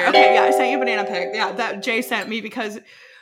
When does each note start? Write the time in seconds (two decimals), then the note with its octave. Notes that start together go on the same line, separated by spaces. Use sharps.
0.14 G4 C5 D#5 F#5 G5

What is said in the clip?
picture. Okay, yeah, I sent you a banana pic. Yeah, that Jay sent me because